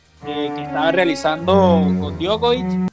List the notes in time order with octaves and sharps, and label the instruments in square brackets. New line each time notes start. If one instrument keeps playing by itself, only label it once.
[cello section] D3
C#4
F#2
E2
F#3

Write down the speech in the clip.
eh, que estaba realizando con Djokovic,